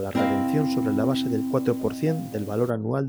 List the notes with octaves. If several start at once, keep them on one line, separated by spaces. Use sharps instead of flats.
C4 E4 A#4 C5 D#5 F5